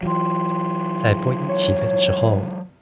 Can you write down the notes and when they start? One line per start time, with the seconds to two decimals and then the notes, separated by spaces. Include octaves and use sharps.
0.03 E3 F#3 F4 G5 C6
1.49 C#5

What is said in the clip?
在播音起飞的时候，